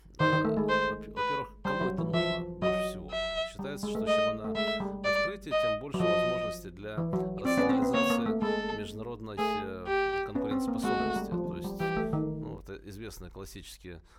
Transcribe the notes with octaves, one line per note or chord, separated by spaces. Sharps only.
D#3 C5
D#3
A3
G#3
C5
B4
G3 C5
F#3
E3
F3 E5
F#3 D#5
E5
G3
G#3
A3
D#5
A3
G#3 E5
G3
D5
D#5
F#3
F3 D#5
E3
F#3
C4 D5
B3 C#4
C4
B3
A#3 C#5
A#3
A3
G#3 A4
A3 G#4
G4
B3 C#4
C4
A#3
G#3 F#4
A3
G3
F3
G3
E3 G4
A3
D#3